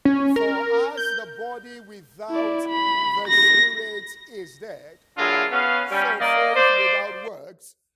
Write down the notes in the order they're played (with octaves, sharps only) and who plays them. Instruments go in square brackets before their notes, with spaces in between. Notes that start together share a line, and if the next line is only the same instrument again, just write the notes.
[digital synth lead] C#4
A#4
G6
[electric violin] E4 D5
B5
A#6
[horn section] D3 F#3 G#3 A#3 E4 F4
B3 C#4 F5
G3 C#4
A#3 D5 D#5
C5 D5